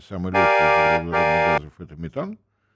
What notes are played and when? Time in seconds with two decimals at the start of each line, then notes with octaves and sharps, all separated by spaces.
0.34 G4 A#4 D5 F5 G#5
1.12 G4 A#4 D5 F5 G#5